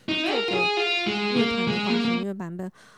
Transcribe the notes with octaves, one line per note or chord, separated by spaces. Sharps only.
D#4
A#4
F4
G#4
F4
G#3
A#3
G#3
A#3
A#3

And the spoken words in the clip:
各个乐团的管弦乐版本，